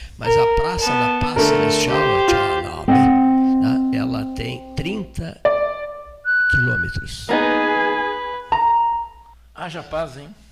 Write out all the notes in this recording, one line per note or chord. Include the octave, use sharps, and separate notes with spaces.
A#4
B3 A5
D3 A3 A#4
G4 C5
F4
C4 D#5 F#5
D5
F#6
A#3 B3 D#4 G#4 B4 G#5
A#5